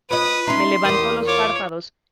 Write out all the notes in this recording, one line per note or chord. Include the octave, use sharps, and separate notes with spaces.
F4 B4 C#5 D#5 D#6
C#4 D#4 E5 C6
E2 E4 G4 A#4 D#6
F4 C#5 D6